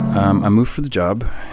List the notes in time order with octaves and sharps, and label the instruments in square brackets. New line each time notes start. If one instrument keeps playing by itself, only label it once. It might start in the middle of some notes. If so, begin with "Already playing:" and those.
Already playing: [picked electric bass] C#3 F#3 A3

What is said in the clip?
Um, I moved for the job,